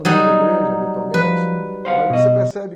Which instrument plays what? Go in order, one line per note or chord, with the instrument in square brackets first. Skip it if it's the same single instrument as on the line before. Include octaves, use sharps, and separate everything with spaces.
[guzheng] F#3 G3 D#4
[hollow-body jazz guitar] F3 [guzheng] B4
[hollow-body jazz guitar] C5 F5 F#5
B2 D#5